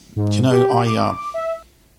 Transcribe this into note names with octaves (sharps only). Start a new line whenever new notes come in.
G#2
G4
D6
E5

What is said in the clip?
Do you know, I, uh,